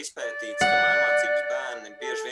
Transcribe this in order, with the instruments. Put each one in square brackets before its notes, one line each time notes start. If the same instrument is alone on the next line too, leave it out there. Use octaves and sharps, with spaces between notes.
[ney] D5
[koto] F#5
[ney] A4